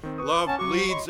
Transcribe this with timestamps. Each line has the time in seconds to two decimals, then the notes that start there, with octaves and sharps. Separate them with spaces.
0.03 D#3 C4
0.18 B4 C#6 D#6
0.47 C#4 F#5 A5
0.59 F#3 F#4 C#6 D6
0.75 C5
0.89 C#5 D#5 B5 C6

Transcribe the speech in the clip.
love bleeds